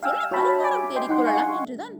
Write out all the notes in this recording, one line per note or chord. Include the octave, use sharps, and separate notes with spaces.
F5 G5 G#5 E6 F6
F#4 C#5 E5 G5 A5 B5
G#5 D6
D#5 G5 C6
D#4 F#5 C6
D#5 F5 F#5 G#5 C6 C#6